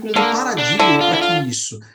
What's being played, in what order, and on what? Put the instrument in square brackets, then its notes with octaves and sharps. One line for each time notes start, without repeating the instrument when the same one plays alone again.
[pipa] D3 [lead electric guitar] A#3
[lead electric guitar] D4
[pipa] D3 [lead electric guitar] E4
[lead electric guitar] F4
E4
F4